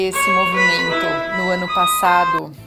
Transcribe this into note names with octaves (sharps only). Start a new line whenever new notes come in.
C#5
B4 B5
E4
B5
D#6
C5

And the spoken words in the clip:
esse movimento no ano passado,